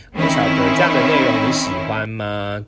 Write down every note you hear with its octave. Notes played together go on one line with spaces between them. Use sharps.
D#3 C4 C#4 E4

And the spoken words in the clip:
不晓得这样的内容你喜欢吗？